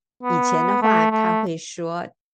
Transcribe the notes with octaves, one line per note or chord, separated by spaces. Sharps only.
B3
A3
A3